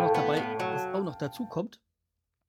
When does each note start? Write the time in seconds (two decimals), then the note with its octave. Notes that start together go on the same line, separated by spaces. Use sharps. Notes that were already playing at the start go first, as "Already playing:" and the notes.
Already playing: A2 F5 G5 A5
0.14 B3
0.37 A2
0.60 F#3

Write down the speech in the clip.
noch dabei, was auch noch dazu kommt,